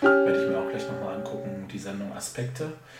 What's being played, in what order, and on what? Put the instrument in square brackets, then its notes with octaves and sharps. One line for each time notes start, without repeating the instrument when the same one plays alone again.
[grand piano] C#4 G4 F6